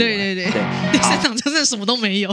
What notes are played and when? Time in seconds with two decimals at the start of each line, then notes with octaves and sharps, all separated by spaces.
0.45 F#3 A#3
0.84 F#3 D#5